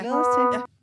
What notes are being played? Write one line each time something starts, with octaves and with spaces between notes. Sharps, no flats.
B3